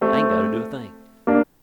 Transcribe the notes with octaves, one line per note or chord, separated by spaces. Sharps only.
A3 C4
A#3 D4